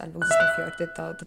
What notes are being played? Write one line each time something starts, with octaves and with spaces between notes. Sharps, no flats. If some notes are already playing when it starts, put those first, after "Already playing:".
F#6
E5
F#6